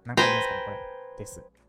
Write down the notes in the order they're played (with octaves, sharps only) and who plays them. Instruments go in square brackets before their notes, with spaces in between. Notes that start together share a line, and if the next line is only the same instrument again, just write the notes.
[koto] B4 C5 G5 G#5 A#5